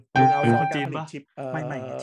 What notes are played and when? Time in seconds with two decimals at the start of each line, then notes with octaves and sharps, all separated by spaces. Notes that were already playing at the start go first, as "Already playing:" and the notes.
0.16 C3 G5
0.44 A#2